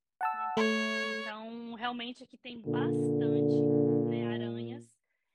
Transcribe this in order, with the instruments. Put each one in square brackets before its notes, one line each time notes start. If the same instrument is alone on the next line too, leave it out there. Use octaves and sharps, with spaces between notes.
[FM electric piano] F#5 A5 E6
[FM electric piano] A3 [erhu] C#5
[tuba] A#2 [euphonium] D3